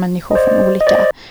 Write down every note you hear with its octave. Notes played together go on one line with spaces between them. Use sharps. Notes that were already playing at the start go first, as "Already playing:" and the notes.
D#5
C5 D5
D#5
C5 D5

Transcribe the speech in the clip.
människor från olika